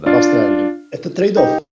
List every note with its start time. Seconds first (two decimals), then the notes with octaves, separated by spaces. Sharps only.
0.06 D4 F4
1.37 D#4 G4